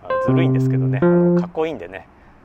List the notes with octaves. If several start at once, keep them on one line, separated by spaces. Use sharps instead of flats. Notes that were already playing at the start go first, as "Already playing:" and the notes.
C5
C3
F3